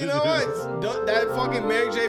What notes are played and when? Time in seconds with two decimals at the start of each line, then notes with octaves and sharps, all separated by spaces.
0.20 E2 A#4 D5
0.38 A4 C5
0.55 C3 G3 A#3 G4 A#4
0.91 E2 A4 C5
1.08 A4 C5
1.26 C3 G3 A#3 G4 A#4
1.43 D4 F4
1.61 G2 F4 A4
1.84 G4 A#4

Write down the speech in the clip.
You know what what? that fucking Mary J.